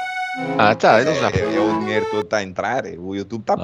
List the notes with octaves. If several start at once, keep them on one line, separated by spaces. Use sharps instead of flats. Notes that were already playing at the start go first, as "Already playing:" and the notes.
Already playing: F#5
C#3 E3 C4
E5
D#5
C#5
A2 E3 A3 G#4
F#4
E4
F#4
A4